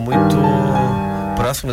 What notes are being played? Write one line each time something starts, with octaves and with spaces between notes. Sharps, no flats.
G2 D#3 G3 G#5
A5
G#5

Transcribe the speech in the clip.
muito próximo